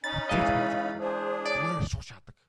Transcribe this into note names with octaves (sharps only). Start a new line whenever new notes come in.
C#4 D#4 B5 A6
E3 G#3 D#5 F5
D4 G#4 C5
C#5 D5